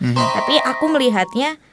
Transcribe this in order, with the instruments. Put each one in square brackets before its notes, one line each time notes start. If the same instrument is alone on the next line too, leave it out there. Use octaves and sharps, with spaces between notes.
[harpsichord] C4 D#4 B5 [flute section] D#5 E5 G5 [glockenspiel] A#5 C#6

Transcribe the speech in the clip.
Mhm. Tapi aku melihatnya